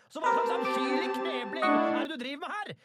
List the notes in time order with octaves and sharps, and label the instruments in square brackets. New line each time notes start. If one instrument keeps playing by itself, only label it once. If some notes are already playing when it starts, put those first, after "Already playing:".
[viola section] C4 G4 A5 [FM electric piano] A#4 B4
[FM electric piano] D6
[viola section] A3 D4 E4 [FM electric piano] D#5 F#5 C#6